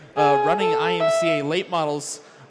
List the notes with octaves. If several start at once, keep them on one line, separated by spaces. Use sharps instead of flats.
G#4
A4
E5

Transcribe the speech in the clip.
running IMCA late models